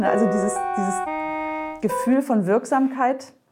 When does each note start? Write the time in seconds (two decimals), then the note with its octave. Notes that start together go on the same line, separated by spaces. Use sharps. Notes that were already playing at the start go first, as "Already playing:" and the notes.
0.05 F#4 G4 B4 D#5
0.56 G5
1.07 D#4
1.89 B4 C5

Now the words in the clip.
Ne? Also dieses, dieses Gefühl von Wirksamkeit